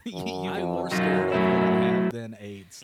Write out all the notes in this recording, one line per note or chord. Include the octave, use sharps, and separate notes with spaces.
F#2
F2
F#2 F#3 D#4 F4
F#3 A3 E4